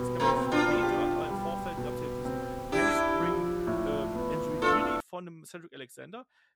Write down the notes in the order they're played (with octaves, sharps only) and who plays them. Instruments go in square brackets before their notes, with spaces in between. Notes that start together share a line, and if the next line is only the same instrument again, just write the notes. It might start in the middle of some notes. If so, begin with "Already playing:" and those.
Already playing: [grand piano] B2 G3
[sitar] A3 C4
[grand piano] C4
[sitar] D4 F4
[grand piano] G4
G3
B2
C4
[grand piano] D4 [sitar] E4 G4
[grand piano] F3
A2
B3
[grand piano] D4 [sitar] F4 A4